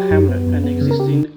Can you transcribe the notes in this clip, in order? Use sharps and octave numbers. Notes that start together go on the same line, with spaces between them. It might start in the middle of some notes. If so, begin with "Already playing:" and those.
Already playing: F#3 G4
F#2
B3
F#2
B3
C#3
A#4
G4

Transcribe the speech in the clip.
hamlet and the existing